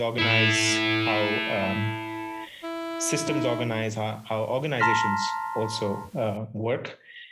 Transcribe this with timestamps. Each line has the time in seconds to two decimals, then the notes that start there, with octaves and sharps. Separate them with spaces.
0.18 E4 A4
2.64 E4
3.27 D#4
4.80 A5 A#5 C6 F6 A#6 B6